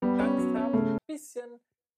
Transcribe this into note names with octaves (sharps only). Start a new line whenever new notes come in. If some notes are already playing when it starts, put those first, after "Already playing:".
G3 B3
C#4
F#3
C#4
C#3 A3